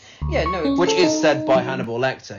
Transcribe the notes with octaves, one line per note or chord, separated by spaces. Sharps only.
D2
C#6
C#4
A4
D#4
F#3